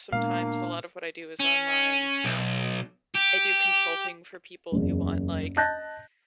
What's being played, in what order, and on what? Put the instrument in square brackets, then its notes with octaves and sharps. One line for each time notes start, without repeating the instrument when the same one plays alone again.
[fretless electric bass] A#2 G#3 B3 [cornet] A#3 [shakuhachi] D4 [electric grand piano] F5
[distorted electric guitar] C#4
B1
G4
[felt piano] F#1 E2
D#5 A5 F#6 G6 A6 A#6